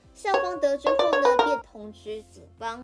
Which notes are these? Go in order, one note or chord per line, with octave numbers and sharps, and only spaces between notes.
C#5
C#5
D5
C#5
B4
A#4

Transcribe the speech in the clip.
校方得知后呢，便通知警方。